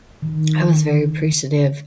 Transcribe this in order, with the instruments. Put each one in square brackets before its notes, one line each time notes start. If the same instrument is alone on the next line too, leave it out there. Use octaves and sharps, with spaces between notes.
[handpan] D#3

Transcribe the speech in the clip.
I was very appreciative.